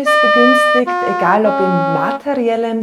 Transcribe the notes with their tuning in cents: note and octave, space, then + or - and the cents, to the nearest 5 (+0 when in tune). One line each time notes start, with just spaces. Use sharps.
D5 +45
F4 +40
C#4 -10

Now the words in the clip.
ist begünstigt, egal ob im materiellen